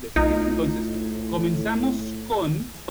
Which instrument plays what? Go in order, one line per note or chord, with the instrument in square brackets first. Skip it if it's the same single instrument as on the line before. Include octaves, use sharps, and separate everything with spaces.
[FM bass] B1 [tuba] A2 [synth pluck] D#4 [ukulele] F4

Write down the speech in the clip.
de stream. Entonces, comenzamos con